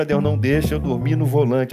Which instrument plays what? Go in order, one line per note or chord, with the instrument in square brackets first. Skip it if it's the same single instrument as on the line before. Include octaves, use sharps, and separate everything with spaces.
[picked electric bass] G3
G#2
D2
F3
B2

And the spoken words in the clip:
a Deus, não deixe eu dormir no volante,